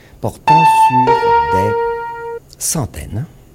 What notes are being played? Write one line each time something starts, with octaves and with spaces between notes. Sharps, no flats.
A5
A#4